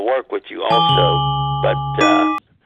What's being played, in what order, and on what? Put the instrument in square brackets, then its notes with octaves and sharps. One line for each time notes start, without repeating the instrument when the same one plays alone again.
[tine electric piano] E3 [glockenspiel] G#5 D6 G7
[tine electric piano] C2 C#3 [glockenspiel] F#7
[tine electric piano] D#4 [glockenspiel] D6 B6 D#7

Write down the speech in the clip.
work with you also. But uh,